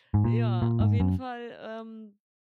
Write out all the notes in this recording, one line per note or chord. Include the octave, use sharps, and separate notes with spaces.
G#2
A#2
A#2
G#2
F#2